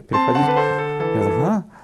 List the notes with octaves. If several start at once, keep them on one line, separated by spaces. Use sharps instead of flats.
C4 A5 C6
F#5 A5
D3
B4
A4 C5
D3
A4
E3 A4
A4
E3